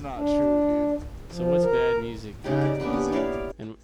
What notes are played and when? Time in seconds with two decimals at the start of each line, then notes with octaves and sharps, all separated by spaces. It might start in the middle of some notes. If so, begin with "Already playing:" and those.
0.15 D4
1.30 F3
1.62 A#4
2.44 C#3 D#4 G4
2.61 D5
2.80 A#3 B3 C#4 D4
2.93 G4
3.12 E4 C#5 D5 F5